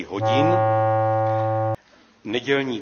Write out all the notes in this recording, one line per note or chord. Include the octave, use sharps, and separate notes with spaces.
A2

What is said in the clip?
hodin. Nedělní